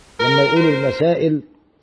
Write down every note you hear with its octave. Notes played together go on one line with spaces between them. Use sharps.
C3 G3 A#4
A#2 G#3 C5